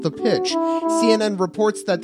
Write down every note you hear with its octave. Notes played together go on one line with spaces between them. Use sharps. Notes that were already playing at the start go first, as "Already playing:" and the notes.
F#4
E4
E4